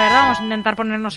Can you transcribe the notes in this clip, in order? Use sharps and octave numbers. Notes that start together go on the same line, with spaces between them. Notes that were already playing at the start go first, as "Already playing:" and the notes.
Already playing: G#5 B5
A#3 E4 G4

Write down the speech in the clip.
verdad. Vamos a intentar ponernos